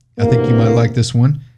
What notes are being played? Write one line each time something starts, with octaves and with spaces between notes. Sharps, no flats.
D2 C3 E3 A#3